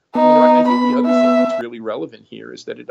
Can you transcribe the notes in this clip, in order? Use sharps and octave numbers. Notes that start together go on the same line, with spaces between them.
B3 D#4
B5
E5